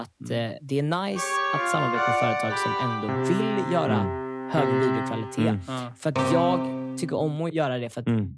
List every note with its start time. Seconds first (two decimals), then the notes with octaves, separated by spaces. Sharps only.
1.14 G4 C#5
1.57 F4
1.94 D5 F#5
2.48 G4 B5
3.08 C3
4.57 C3
6.16 C3 G4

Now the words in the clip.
att eh, det är nice att samarbeta med företag som ändå vill göra Mm. hög videokvalitet. Mm. För att jag tycker om att göra det, för att Mm.